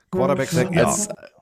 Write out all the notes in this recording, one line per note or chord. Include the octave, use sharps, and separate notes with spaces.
F#3
E3
F#3
E3
G#3
G#3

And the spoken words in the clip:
Quarterback Sack, ja. Als,